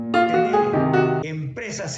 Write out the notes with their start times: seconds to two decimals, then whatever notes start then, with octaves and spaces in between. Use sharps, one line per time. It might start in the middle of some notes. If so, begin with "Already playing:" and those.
Already playing: A#2
0.14 F4
0.34 F#4
0.53 G#4
0.73 C3 D#3 G4
0.93 F#4